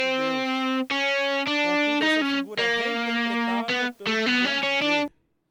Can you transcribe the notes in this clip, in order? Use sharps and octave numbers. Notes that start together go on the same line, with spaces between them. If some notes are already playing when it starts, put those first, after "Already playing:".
Already playing: C4
C#4
D4
D#4
C#4
A#3
B3
A3
B3
C#4
C#4
D4